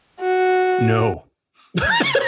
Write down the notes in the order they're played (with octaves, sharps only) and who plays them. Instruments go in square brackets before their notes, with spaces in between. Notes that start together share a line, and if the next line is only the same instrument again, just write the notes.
[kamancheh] F#4